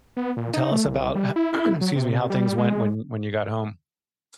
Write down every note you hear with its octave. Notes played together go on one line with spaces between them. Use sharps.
B3
A#2
D#4
A3
C2
G3
E4
E4
F#3
C3
G3
G#3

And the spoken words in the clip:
tell us about, excuse me, how things went when, when you got home.